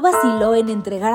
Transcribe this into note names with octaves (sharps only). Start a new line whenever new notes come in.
A4 E5 A#5 C6 E6 F#6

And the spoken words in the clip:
vaciló en entregar